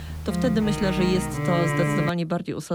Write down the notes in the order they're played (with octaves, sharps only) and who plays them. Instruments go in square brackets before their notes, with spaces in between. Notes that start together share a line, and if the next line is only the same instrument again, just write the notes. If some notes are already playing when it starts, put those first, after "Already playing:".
Already playing: [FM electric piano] D#2
D#2
[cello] F3 [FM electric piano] G#3
[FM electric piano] D3
[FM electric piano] B1 [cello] D#3
[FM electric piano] B1
G#3
B2
[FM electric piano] B2 [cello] D3
[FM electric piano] F4
D4
G#3